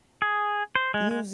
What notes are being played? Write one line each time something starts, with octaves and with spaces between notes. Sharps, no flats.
G#4
C5
G#3
G#3